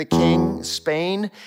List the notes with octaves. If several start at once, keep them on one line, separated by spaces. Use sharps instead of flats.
E2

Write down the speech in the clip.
a king, Spain,